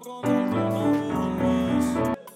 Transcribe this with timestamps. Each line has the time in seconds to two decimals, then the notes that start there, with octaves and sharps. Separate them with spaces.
0.23 B2 G3 B3 D4
0.51 A2 G3 C#4 E4
0.80 D3 G3 D4
1.09 E2 C#3 F#3 C#4
1.38 E2 B2 F#3 C#4
1.67 E2 B2 A3 D4
1.95 B2 A3 C#4 E4